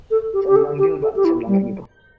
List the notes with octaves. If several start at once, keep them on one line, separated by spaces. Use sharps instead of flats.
A4
G4
G4
A4
G4
A4
G4
E4
G3